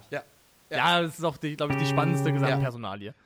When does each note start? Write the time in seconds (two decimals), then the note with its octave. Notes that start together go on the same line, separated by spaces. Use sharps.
1.70 C#3 G4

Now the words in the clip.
ich. Ja. Ja, das ist auch, glaube ich, die spannendste Gesamtpersonalie.